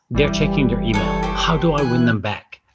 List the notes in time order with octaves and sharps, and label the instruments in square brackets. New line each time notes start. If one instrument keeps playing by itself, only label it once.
[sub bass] F#1 [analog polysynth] E3 G3
[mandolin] A4 C#5
G4 C5
[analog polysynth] E3 F#6 [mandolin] G#5